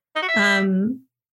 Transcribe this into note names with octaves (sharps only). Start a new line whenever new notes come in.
D#4
F#4
E5